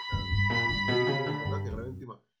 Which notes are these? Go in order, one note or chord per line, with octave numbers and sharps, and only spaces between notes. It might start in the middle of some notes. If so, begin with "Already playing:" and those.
Already playing: B5
F#2
G2
A#2
G2
B2
C#3
D3
G2
F#2